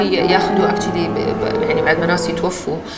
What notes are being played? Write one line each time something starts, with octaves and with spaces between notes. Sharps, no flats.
F3 F#4
G#4
G4
G#3
G#4
A2
A2
A2 A4
A#4
A2 B4
B4
F3 C5
B4
F3